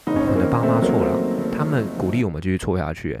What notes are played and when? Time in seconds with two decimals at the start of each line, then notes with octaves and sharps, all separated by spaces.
0.07 F#1 D#4
0.16 C#4
0.26 F2 C4
0.35 A#3 C#4
0.44 D#3
0.63 F#1 A3 C4
0.82 F#1 F#3 A#3
1.01 F2 A3 C4
1.20 D#3
1.38 F#1
1.58 F#1
1.77 F2
1.95 D#3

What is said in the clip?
我们的爸妈错了，他们鼓励我们继续错下去。